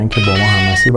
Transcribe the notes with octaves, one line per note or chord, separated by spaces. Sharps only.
D#5
E5
F#4